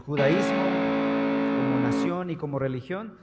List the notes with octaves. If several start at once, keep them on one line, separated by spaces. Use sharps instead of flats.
A3 C#4